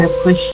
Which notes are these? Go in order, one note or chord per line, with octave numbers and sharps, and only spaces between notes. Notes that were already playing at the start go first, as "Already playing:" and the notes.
Already playing: G#1 D#3 B4 C5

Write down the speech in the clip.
to push